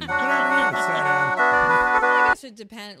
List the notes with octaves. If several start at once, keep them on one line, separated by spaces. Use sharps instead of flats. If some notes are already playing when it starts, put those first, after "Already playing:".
F#3 D4 F#4 F#5
E5
F#5
F#3 D4 F#4 E5
F#5
B3 D4 F#4 E5
D5
B4
B4
A4
B3 D4 F#4 B4